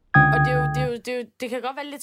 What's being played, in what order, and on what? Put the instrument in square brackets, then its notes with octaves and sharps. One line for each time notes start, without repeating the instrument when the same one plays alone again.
[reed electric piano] C#2 D3 G5 D#6 G#6